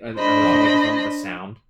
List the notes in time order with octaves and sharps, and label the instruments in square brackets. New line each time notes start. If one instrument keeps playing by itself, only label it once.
[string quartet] D4 C5 D#5 B5